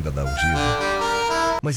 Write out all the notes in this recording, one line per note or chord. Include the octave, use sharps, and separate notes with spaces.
F5
G5
D3
G3
A#4
E4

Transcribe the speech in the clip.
da Dalgisa. Mas